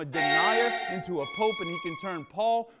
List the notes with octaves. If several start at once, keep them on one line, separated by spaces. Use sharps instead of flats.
A3 F#4 F5 G5 A#6
C#6